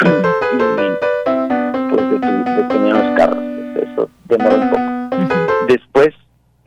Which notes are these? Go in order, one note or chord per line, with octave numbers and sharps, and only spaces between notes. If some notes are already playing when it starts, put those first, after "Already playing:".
B4 D5
A4 C5
G#4 B4
A4 C5
B4 D5
B4 D5
C4 E4
B3 D4
C4
C4
B3
B3
C4
B3 D4
B3
C4
B3
B3
C4
G#4 B4
A4 C5